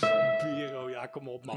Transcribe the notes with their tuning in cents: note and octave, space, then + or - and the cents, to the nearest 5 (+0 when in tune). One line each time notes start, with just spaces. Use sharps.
E5 -10